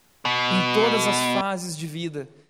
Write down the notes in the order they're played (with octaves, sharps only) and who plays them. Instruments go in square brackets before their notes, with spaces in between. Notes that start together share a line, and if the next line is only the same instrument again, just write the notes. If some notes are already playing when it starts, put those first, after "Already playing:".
[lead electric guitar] B2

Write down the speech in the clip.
em todas as fases de vida,